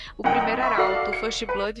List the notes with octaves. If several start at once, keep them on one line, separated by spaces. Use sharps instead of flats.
C2 F#2 D#5 F#5 G5
E5 B5 C#6
F#4 A4 D5 F5
C#7
B4